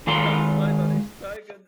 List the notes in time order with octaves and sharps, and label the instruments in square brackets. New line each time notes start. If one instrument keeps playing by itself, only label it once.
[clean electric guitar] D#3 G#3 F5 A#5 C6